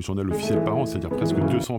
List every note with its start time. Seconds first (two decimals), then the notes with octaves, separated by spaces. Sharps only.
0.31 G#3
0.43 A3
0.54 E3 G#3
1.11 G#3 B3
1.21 E3 G#3
1.30 D#3 F#3
1.41 C#3 E3